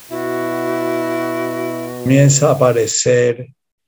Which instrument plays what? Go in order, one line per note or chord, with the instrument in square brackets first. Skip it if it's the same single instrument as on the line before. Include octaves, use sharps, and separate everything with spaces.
[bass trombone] B2 [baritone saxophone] E4 [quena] F#4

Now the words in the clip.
comienza a aparecer